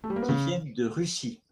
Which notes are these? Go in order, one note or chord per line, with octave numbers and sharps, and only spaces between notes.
A3
G3
A#3
B3
C#3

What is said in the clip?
qui vient de Russie.